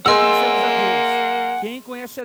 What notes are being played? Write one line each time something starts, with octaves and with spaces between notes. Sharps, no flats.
A#3 G#4 D#5 F#5 G#5 C6 E6